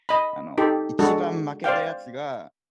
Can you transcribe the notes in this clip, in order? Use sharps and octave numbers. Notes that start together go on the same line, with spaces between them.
D#5 B5
D#4 G4 A4
G#3 D4 F#4 A4
C5 D5 F5 G5